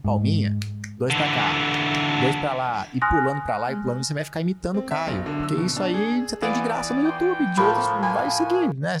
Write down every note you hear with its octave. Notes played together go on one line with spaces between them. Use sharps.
G#2
D3 E3
G#5 C6 D#6 F6 F#6 A#6
C4
E5
B1
D3
E6
B2
D4
G#4
E3 B3 D5 F5
G5 C6 D6
A2 F3 A#3 A4 B5
G#5 B5